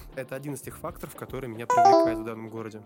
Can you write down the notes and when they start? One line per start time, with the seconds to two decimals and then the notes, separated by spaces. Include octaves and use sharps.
1.70 B4
1.77 F5
1.85 G4
1.92 E4